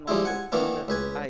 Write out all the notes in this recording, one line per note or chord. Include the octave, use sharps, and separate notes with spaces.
F3 G3 G#3 E4
F#5 G#5
D#3 E3 A#3 B3 D4
C#2 B4 G#5